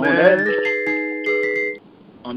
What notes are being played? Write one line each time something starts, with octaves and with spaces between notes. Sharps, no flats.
D#4 G#6
A6
A6
G#4 B4 A#6
C7
D#4 C7
G#4 B4 C7
B6
C7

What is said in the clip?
man. that- On